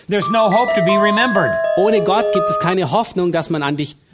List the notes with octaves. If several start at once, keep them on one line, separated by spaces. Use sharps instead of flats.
D6
B6
E5
C6
G#6
E5
D#5
G#4
D#5
D#6